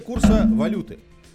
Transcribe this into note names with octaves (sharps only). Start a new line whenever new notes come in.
C#4
G#3
D4
A3